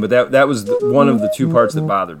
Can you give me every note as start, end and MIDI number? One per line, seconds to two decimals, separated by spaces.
0.67 0.79 71
0.81 0.95 68
0.96 1.19 58
1.19 1.33 75
1.40 1.57 52
1.58 1.69 72
1.72 1.87 51